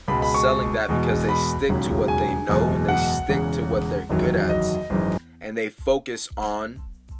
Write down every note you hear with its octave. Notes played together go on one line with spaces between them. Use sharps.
C#2 B2 G#3 B5
B5
C#6
E2 B2 G#3
B5
E1 D#2 C#3 F#3
G#5
F#1 E2 B2 G#3
F#5
E1 E2 C#3
F#1 E2 D#3 F#3
D#5
G#1 F#2 E3 G#3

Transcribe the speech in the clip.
selling that because they stick to what they know and they stick to what they're good at, and they focus on